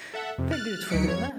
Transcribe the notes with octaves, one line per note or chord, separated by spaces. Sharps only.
A4 E5 F#5
F2 C3
F6 F#6 A6
D2 F#3 D#4 B6 C#7 D7
F2 C#5 G#6